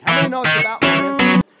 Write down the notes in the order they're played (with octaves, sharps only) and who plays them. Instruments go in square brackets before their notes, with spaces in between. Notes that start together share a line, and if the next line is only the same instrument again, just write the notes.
[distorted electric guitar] E3
D#3
[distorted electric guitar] E3 [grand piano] C#4
[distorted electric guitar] F#3 [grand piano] B3